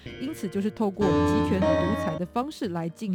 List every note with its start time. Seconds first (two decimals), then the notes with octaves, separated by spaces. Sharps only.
0.06 A#2
1.01 F2 G#2 D3 E3
1.62 C#4 D#4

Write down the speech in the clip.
因此，就是透过集权独裁的方式来进。